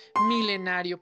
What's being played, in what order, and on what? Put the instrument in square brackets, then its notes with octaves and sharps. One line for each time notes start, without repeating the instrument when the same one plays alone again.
[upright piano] C6